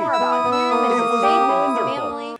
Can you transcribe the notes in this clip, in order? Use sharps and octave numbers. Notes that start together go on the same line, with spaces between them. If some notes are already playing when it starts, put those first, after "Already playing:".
Already playing: E4
E6
B3
D#6
B3
E6
A#3 D#6
A#3
G4
E4
A#3
A#3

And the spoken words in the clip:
more about him and it his was faith wonderful. and his family.